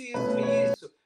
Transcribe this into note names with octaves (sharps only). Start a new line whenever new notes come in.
B2 A3 C#4 B4
C#5